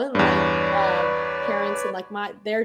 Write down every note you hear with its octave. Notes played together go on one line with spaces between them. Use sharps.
E2 G2 B4 C#5 D5